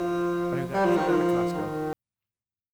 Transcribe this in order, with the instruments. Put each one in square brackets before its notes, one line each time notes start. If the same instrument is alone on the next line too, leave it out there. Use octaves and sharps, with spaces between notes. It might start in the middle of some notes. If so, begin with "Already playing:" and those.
Already playing: [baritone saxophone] F3
G3
F3
D#3
F3
D#3